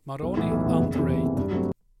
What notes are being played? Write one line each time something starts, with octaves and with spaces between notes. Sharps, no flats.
B1
A2 E3 B3
B1
A2 E3 B3
F#1
E2 C3 E3
F#1
E2 C3 E3
G2
F#3 A3 C4